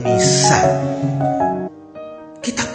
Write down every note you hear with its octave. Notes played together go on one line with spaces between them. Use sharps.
F#3 D#5 F#5
C#3
F#3 G#5
F#5
C#3 C#5 E5
C#4
C#3
C#4 D#5 F#5
F#3 E5 G#5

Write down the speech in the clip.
misa kita